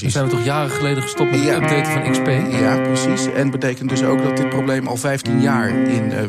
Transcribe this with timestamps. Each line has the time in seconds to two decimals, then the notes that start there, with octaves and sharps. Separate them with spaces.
0.24 F4
0.70 G#4
1.15 F4
1.61 D#3
2.05 C3
2.52 C3
3.88 C3
5.24 A#2
5.69 C3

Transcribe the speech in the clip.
Dan zijn we toch jaren geleden gestopt met het ja. updaten van XP? Ja, precies. En betekent dus ook dat dit probleem al 15 jaar in